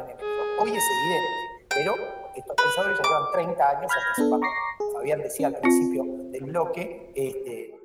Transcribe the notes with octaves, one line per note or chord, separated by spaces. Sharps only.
G#4
A#5
G5
B4
D6
B5 F6 G6 G#6 A#6
B3 D4 A4
A#5 C#6 D6 A#6 C7
G#4
C#4
C4 F4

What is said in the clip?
en enemigo. Hoy es evidente, pero estos pensadores ya llevan 30 años anticipándolo. Fabián decía al principio del bloque este,